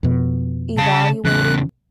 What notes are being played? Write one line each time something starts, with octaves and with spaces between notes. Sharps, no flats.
F2 B2
C#3 F5 A5
E2 C#3 E3 F#6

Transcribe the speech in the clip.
evaluate it